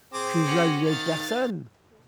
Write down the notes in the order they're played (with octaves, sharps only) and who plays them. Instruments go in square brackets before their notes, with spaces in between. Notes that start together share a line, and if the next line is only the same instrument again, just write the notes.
[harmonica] C4 G#4 D6
[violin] C#4 F#4
[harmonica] D#3 [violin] F5 A6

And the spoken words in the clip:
je suis une vieille personne,